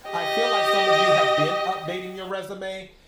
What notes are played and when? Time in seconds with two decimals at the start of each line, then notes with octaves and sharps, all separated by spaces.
0.10 G4 D#5